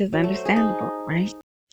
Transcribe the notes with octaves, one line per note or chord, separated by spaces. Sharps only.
F#3
A3
C5
G#4
D#4